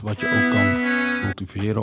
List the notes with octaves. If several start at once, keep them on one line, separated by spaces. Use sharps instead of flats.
B3 E4
E5
C#4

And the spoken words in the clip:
wat je ook kan cultiveren